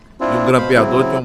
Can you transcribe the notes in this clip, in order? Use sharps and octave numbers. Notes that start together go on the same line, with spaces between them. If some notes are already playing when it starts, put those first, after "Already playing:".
C4 D4 E4 F4
B2 C5 F5 B5
C#3 F#3 C4 E4